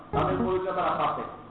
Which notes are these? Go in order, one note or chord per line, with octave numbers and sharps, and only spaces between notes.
G#1 F#2 D#3 G#4
F#4
C#4
A#3